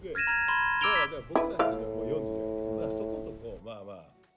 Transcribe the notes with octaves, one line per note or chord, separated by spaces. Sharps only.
F6 G#6 A#6 D#7 E7
A#5 F6 G#6
B5 C6 G#6
D6 E6 G#6 D7 F7 G7
G#6 B6
E4 B4
A2 E3 E4 F5